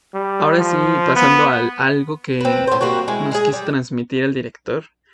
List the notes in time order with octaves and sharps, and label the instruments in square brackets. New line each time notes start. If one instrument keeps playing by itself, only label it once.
[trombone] G3
F3
B3
[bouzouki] C4 B4
A2 C5
G3 A#3 C4 F#4
G#3 E4
G#3 G#4
G3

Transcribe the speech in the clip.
ahora sí, pasando al algo que nos quiso transmitir el director,